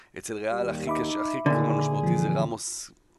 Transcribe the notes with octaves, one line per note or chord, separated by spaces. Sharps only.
D#2 G3
D#4 E5 B5 D6
A#2 D3 D#3 G#4
F2 E3 F3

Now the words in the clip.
אצל ריאל הכי קשה, הכי כמובן משמעותי זה רמוס,